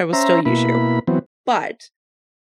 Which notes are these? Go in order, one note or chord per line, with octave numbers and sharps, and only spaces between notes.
C#4 C5 E5 A#5
B2 A#3 E4 B5
E3 F#3 B3 C4